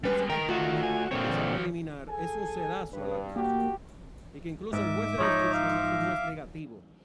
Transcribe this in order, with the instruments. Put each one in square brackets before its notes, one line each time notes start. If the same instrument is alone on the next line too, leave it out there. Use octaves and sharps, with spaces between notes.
[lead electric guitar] G3 G#3 [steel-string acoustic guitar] C#4 B4
[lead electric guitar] D#3 [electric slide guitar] A#4 [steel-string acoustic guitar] G5
[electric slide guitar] A3 F#4 [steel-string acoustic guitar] F4
[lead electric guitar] G#5
[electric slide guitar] A#2 D3 C4 [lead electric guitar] F4 C#5
[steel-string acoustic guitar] E3
[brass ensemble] G#4 A4 G#5
[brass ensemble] G2 [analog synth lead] B4
[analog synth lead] A#3 [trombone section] F#4 G4
[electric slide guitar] G#2 [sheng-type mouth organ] E5 D6
[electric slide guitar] G#2 F3 D#4 [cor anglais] C#5
[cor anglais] F5